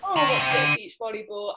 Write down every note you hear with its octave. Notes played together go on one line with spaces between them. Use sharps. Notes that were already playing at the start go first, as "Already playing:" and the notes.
D#3
D3
C3
D3